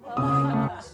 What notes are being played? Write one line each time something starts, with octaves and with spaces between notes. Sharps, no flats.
C#3 D#6
A3